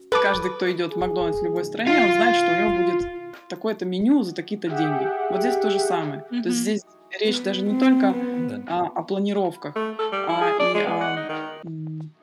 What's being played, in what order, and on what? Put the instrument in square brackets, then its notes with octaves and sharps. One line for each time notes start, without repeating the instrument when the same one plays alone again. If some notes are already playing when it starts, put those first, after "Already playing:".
[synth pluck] A4 A5 D6 [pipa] B4
[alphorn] G#4
[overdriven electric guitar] F4 F5
[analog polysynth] G4 G#4 E5 F#5 G5
[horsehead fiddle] B3
C4
B3
[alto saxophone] A3
A4
G3
E4
G#4
D5
G#3
B3
F#5
D#4
D#3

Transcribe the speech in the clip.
Каждый, кто идет в Макдональдс в любой стране, он знает, что у него будет такое-то меню за такие-то деньги. Вот здесь то же самое. То есть здесь речь даже не только Да. а, о планировках, а и о,